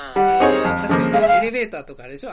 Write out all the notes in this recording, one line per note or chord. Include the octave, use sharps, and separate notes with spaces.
G3 F#5
C4 D#4 G#4 C#5
F2
C#3 F3 A#3
G#3 F5
E5
F5